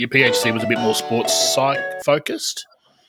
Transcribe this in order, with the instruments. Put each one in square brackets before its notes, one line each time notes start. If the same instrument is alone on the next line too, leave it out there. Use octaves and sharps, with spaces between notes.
[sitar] A2
[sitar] G2 [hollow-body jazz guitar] B4
[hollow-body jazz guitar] D5
E5
[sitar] D3 F#3 [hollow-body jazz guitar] F#5
[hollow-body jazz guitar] E5
E5
C#5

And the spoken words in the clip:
your PhD was a bit more sports psych focused.